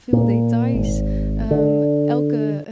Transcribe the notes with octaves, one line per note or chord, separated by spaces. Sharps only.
A#2
G#1
D3